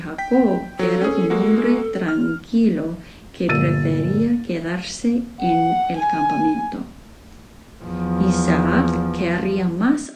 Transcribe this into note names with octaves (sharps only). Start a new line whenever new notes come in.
G5 B6
F#3 A4
C#4 G#4
G#3 A#3 F#4
F6
G1 A#2 E6 A6 D#7
F#5
G#5
E2 F3